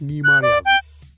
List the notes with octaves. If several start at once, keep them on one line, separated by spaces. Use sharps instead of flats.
F#6
D5
G5